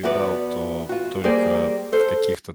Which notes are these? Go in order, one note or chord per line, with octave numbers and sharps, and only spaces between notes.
E2 B3 F#4 B4 D5
F4 F#4
G3 A#3 G#4 C5 D5
A4 C5